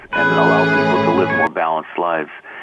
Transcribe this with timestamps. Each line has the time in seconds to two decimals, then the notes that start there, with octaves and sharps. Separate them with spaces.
0.13 A2 E3 A3 C#4 G#4 B4
1.30 C#5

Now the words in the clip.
and allow people to live more balanced lives.